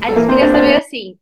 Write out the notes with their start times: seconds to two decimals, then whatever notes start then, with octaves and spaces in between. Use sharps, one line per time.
0.08 A4
0.16 A#3 A#4
0.29 C4 C5
0.41 D4 D5
0.54 D4 D5